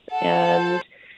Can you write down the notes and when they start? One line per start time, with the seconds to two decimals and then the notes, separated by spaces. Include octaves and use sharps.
0.11 A4 F#5
0.51 C5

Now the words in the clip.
And